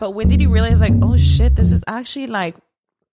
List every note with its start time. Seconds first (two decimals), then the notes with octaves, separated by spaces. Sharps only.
0.24 F1 D#2 F#3 A#3
0.70 A1 E2
0.88 A1 G2 A#3 C4
1.12 E2 C#3
1.39 C2
1.58 D1 F2 F3